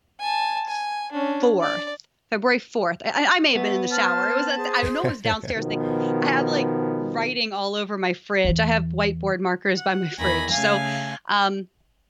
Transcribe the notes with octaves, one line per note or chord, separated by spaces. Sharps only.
G#5 A5
G#5
C#4 D4
D5
A3 B3
C5 A5 F6
G#4 C5
B2 D#3 F3 B3
E2 E3
F#5
E2 D#3 G#5 B5 A#6
C#3 A3 F5 G#5